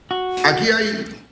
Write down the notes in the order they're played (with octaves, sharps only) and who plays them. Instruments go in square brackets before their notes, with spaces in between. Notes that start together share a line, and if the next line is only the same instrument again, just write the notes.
[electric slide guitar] F#4